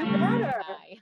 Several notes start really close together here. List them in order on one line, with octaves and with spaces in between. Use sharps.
A3 G3 C#3 A#3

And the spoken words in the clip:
You and say